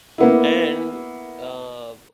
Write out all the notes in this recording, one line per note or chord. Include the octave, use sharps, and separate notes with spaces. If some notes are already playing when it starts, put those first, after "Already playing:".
A#3 B3 E4